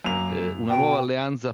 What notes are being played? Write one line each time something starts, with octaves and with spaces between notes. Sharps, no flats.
F#2 A#3 F7
B2 G5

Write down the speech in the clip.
Eh, una nuova alleanza